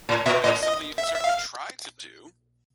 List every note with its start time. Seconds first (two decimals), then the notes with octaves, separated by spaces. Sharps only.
0.09 A2
0.26 A#2 E5
0.44 A2 D#5
0.63 D#5
0.98 E5
1.15 E5
1.24 F5